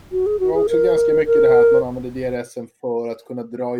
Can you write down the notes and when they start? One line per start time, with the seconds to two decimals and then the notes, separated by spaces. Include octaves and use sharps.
0.12 F#4
0.26 G#4
0.40 F#4
0.54 G#4
0.69 A#4
1.26 A#4